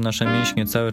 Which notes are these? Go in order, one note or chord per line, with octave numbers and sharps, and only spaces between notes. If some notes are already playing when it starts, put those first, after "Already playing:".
C3 G3 D4 F4 G4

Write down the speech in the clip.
nasze mięśnie cały